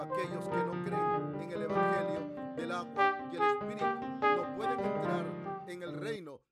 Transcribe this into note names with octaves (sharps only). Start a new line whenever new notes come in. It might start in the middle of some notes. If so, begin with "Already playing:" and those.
Already playing: D#3
C5
F3
G3
G3
F3 A#4
F3
F3
D#3 G#4
D3
G3
G#3
G3
F3 G4
G3
D4
C4
A#3
D4 G4
C4
G#4
G#3
A#3 G4
C4
D4 G#4
C4
C4 G4
G3
G#3
D#3
F3 F4
G4
D3